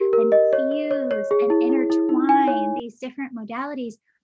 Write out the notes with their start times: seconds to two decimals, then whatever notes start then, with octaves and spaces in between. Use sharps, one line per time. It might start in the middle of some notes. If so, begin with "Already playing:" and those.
Already playing: G4 A#4
0.13 A#4
0.32 D#5
0.53 C#5
0.71 C#5
0.91 C#5
1.11 C#5
1.31 G#4
1.50 E4
1.69 E4
1.90 E4
2.09 D#4
2.29 G#5
2.48 C#5